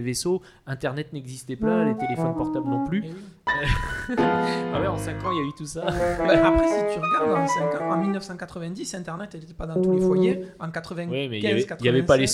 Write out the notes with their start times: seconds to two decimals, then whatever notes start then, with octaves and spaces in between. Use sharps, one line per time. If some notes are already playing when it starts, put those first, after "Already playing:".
1.60 A3
1.98 F#5
2.16 E3
2.34 D#4
2.64 C#4
3.47 B5 A6 A#6
3.89 F#6
4.18 F3 G#3 B3 F4 F5
4.74 G#1
5.24 C6 C#6
5.81 F3
5.99 F3
6.18 E3
6.30 E4
6.70 G#3
7.02 D#6
7.20 D#3
7.35 C#4
7.49 B5
7.60 D3
7.80 E3
8.01 G4
9.76 F#3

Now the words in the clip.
vaisseaux, Internet n'existait pas, les téléphones portables non plus. Eh ah ouais, en 5 ans, il y a eu tout ça. Bah, après, si tu regardes en 5 ans, en 1990, Internet n'était pas dans tous les foyers. En 95, Oui, mais il y avait- pas les 96.